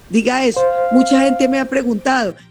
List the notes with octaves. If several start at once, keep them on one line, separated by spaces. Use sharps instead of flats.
C5 F5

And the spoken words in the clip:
diga eso. Mucha gente me ha preguntado,